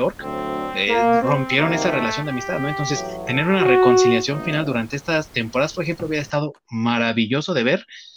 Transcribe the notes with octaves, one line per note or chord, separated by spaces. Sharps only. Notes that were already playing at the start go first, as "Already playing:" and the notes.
D2 D3 F#3 C4
A#3
C4
D2 C3 D#3 A#3
A3
G4
A1 A2 F#3
A4
F#4
A1 A2 F#3 D#4